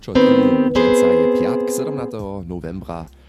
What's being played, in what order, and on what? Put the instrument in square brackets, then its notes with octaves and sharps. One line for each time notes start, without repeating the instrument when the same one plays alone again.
[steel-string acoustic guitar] D#3 B3 C4 G4 A#4
B3 C4 G#4 C5